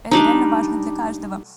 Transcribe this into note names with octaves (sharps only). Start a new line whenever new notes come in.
G3 D4 D#4